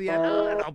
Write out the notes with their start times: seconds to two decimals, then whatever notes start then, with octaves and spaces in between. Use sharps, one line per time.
0.08 E3
0.29 G#3